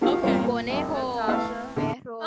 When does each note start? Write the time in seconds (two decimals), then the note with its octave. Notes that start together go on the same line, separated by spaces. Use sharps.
0.01 D#3 F3 F#4 G4 F5
0.22 E2 G2 C4 F4 A#4
0.40 A#2
0.70 G#1 F#2
1.27 A3 B3 E4 A4 E5 F5
1.76 E2 D3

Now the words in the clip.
Video. Okay. Conejo. Natasha. Perro.